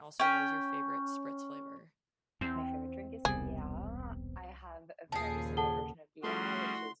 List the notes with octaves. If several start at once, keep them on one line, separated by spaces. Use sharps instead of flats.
C#4 G5
E2 C4
E1 C2 G3 B3 G#4
D#2 A#2 C#3 F3 G#4 A5 C7
A4 F#5 A5 G7
F3 G3 A3 C#4 E4 F#4 G#4 C6